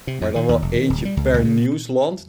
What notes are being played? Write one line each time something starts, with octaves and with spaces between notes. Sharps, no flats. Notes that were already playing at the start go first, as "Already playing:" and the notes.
C3
F2
D#3
D#2
F1
D#3
D1
G3
C#2
C#2
C#3